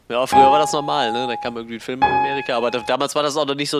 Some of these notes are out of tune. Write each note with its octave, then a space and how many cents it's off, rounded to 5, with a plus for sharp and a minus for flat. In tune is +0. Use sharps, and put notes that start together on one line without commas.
G#5 -10
G#5 +20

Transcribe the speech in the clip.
früher war das normal, ne? Da kam irgendwie ein Film in Amerika, aber damals war das auch noch nicht so,